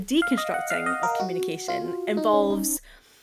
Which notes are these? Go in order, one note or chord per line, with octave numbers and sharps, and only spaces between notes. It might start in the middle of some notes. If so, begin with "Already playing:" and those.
F5
D#5
F#5
F5
D#5
A#4
F#4
F4
D#4
C#4
D#4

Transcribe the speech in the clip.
deconstructing of communication involves